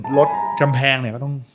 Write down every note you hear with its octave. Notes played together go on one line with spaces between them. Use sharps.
A5
G#5
B5
A#5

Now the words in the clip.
ลดกำแพงเนี่ยก็ต้อง